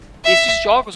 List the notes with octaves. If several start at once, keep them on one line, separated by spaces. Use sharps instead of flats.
E5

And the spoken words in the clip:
esses jogos,